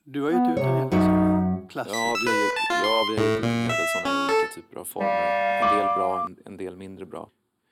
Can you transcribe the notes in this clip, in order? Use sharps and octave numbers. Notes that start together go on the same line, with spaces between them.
B3
C3 C#5
F#2 D#4 F#4 E5
B6
E6
B4
A5
F4
C6
A2
A#2
E5
C#4
A4
G3 F5
D6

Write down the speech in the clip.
Du har gett ut en hel del sådana klassiker. Ja vi, har, ju, ja, vi har gett ut en hel del sådana i olika typer av former. En del bra, en, en del mindre bra.